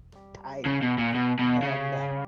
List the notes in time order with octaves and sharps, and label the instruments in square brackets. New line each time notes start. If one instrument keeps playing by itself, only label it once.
[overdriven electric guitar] C#3
B2
A#2
B2
B2
C#3